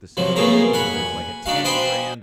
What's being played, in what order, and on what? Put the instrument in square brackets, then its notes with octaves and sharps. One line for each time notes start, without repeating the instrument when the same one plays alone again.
[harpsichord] C2 F3 F#3
B2 A3 A#3 G#4 A#5
F#5 G#5 B5
D4 D#4 F#4 F5
C5 D#5 G5 G#5 B5 C6